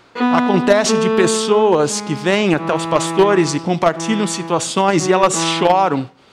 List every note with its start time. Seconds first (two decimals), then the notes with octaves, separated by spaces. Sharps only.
0.16 B3
0.85 A3
1.88 G#3
2.57 E3
3.95 E3
4.98 F#3
5.33 E3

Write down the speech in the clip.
acontece de pessoas que vêm até os pastores e compartilham situações e elas choram